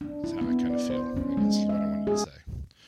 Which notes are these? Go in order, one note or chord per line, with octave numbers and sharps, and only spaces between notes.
D4
E4
B3
D5
C5
C#4
G#3
E5
G#4